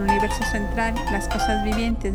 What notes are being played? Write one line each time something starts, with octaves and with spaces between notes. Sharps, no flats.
A5
A5
A#5
A5
A#5
A5
F5
G5
F5